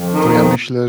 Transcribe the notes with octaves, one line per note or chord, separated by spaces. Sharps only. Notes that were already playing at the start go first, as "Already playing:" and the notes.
Already playing: F2
D#3
F2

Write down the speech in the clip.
to ja myślę,